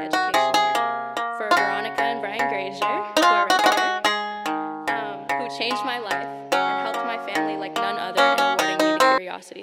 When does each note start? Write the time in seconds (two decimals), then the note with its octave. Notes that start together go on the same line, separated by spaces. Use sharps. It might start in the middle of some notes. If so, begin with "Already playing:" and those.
Already playing: D#3
0.13 F#4
0.34 C3 G#4
0.54 G#4
0.75 A#3
1.17 A#3
1.51 F4
1.57 C#3 F#4
1.98 C#3
2.39 C#3
2.82 G#3
3.17 D#4
3.22 G#3 F4
3.50 F#4
3.59 G#4
3.64 G#3 F#4
3.72 G#4
3.77 F#4
4.05 G#3 G#4
4.46 D#3
4.88 C#3
5.29 C#3
5.71 G#3
6.11 C#3
6.52 F#3 C#4
6.94 A#3
7.35 D#3
7.76 A#3
8.17 A#3 C#4
8.38 C#4
8.59 D#3 D#4
8.79 D#4
9.00 D#3 C4